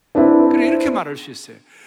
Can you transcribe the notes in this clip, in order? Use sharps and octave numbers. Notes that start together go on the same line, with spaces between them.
C4 D4 E4 B4 E5